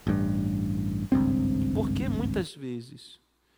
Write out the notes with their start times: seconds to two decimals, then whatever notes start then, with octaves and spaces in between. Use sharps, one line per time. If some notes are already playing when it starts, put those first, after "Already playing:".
0.07 A1 G2
1.12 G#1 C#2 G2 C4